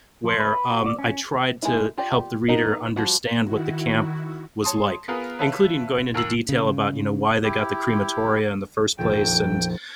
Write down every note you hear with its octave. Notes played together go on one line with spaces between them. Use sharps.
F3
B4
F#4
D5
C#4
G#3 B3 D#4 E4
F4 G4 D5
B3 D#4 A#4 D#5
F3 G3 F#4
D#3 E4 F#4
C#5 A5 C6 D#6
B3 F4 G#4 A#4 B4
B4 C#5 E5 F5 A5
D#2 A#4 E6 C7 F#7
C#3
E4 G4
D#1 A#1 F2 G5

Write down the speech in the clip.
where um, I tried to help the reader understand what the camp was like, including going into detail about, you know, why they got the crematoria in the first place and,